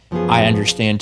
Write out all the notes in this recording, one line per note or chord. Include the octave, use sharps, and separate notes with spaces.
F#2 F3 B3 F4 G#4